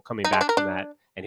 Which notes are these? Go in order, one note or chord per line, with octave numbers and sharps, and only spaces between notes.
D#4
G#3
D4
A#4
D4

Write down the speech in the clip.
coming back from that and